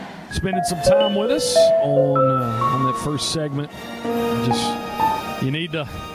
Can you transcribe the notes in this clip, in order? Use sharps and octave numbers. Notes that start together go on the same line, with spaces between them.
G#6
F5
C#5
F#7
B4
E5
C5
E6
C#6
A#3
G#5
A5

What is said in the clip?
spending some time with us on uh, on that first segment. Just you need to